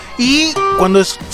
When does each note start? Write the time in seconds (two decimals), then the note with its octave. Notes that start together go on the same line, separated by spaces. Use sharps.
0.56 G4